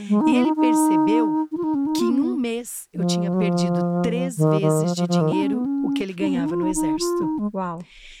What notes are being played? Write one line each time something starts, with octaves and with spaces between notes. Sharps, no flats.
G#3
D#4
B3
D#4
D#4
D#4
F4
D#4
C#4
D#4
F4
C#4
B3
F3
F#3
F3
D#3
D#3
F3
F3
F3
D#3
D#4
C#4
B3
C#4
D#4
C#4
B3
C#4
D#4
F4
D#4
D#4
F4
D#4
G#3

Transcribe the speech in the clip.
E ele percebeu que em um mês eu tinha perdido três vezes de dinheiro o que ele ganhava no exército. Uau.